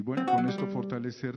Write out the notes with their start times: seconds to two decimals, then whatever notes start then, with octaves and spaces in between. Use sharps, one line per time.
0.17 C4
0.28 F#4
0.38 F#3
0.48 G3
0.58 G3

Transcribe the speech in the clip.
bueno, con esto fortalecer